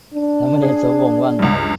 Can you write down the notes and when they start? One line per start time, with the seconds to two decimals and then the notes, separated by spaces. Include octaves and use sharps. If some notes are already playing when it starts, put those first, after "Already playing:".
0.14 D4
0.62 G#4
1.39 C#2 G2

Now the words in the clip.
ธรรมเนศสมวงว่าไง